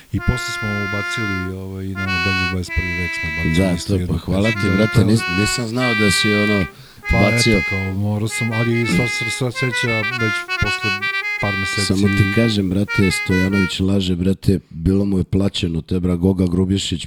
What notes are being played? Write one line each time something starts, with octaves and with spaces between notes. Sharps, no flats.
F4
F4
F#4
E4
E4
F4
F#4
G4
G#4
G#4
G4
G#4
A4
G#4
C5
B4
A4
G4
F#4
F4
F#4
F4
F#4
F#4
G4
G4
G#4
G#4
G4
G4
A#4
A4
G#4
B4
A#4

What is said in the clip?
I posle smo ubacili, ovaj, i na ono Black za 21. vek smo ubacili Da, to pa hvala ti, Da, brate, to- nis, nisam znao da si ono Pa bacio. eto, kao morao sam, ali sva sva seća već posle par meseci. Samo ti kažem, brate, Stojanović laže, brate, bilo mu je plaćeno, te bra Goga Grubješić,